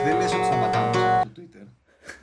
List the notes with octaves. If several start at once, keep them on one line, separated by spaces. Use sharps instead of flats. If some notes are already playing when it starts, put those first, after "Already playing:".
Already playing: F#3 G#4
A#2
F#3
F#3
A#2
F#3 F#4